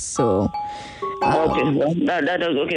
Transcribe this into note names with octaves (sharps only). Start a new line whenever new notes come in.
G#5 D6 E6
G#5
G4
F#4 C#5 G#5 A#5 C6 D#6
G#5 B5 C6 D6 D#6